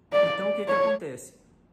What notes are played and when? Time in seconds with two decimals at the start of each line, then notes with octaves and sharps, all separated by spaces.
0.13 D5
0.68 C#5